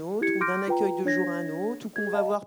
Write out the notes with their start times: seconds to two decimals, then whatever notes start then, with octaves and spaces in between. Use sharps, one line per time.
0.21 E4 G4 G#6 C#7
0.41 C6 D6 F6 G6 A#6 D7
0.68 F4 B4 G5 A#5
1.05 D4 C#5 G#6 A#6
1.96 G#4 G#6
2.14 D#5 F5 A5